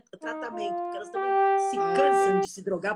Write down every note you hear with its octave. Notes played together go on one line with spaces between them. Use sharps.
D#4
F4
G4
G4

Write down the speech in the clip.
tratamento, porque elas também se Olha, cansam de se drogar.